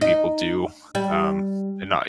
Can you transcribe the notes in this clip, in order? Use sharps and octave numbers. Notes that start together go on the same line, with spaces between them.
D#4
G3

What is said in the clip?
people do um, and not